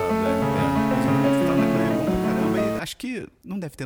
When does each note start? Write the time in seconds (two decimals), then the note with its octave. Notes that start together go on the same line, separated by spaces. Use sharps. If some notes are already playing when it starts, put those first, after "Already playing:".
Already playing: A4
0.09 A3
0.25 C#4
0.42 C#3
0.58 C#3
0.75 A3
0.91 C4
1.08 C#3
1.24 C#4
1.41 F3
1.57 A3
1.74 A2
1.90 D#4
2.07 F#3
2.24 A3
2.41 A2
2.57 D#5